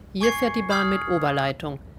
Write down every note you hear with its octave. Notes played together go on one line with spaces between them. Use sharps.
G#5 C#6 D6 G#6 C7 C#7
B5 D#6 F6 G#6 C7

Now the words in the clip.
Hier fährt die Bahn mit Oberleitung.